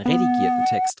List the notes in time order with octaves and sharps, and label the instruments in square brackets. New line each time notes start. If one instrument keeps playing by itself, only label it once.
[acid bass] B3 [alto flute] F#5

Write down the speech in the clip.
redigierten Text